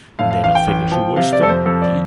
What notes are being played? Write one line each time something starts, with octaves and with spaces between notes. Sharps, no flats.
A2 F5
F5
A1 F5
G5
A1
F3
C3 F5
D5
F2 A4
C5
F2 A4
D5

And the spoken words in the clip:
de las ferias hubo esto, ¿eh?